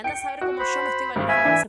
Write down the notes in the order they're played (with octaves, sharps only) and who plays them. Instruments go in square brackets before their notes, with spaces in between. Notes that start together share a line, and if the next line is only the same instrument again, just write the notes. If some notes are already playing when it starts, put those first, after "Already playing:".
[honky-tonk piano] G5 C#7
F#4
[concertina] C5 B5
[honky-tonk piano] G#1 G2
[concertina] E5 G#5
[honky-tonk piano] E3 D4